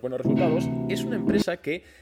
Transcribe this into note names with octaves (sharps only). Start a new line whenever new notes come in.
D2 C3 E3
E3 G#3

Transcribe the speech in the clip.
buenos resultados, es una empresa que